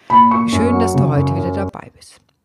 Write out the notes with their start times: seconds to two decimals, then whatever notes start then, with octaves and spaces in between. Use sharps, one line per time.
0.10 A#2 B5
0.31 A#3 C#6
0.52 F#2
0.73 F#3
0.94 C#3
1.15 F#2
1.36 F#2